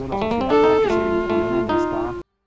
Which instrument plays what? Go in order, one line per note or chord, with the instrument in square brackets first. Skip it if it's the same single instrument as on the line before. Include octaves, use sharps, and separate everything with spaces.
[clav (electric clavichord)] G3
A3
A#3
C4
[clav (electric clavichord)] D4 [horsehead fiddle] A4
[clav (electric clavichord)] D#4
[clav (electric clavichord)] A3 [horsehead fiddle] F4
[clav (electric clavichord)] A3
[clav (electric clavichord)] D#4 [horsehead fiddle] F4